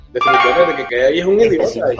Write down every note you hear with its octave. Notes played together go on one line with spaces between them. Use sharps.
D6
F5
G5
C#6